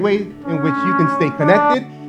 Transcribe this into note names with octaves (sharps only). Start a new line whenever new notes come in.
C#4
D4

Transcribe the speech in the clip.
way in which you can stay connected.